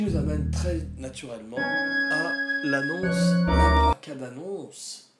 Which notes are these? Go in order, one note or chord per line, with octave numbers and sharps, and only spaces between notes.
D#1
C#4 G#5 G#6
F3 C#5 F#6
D2 C#4 E4 A#4 A#5 D6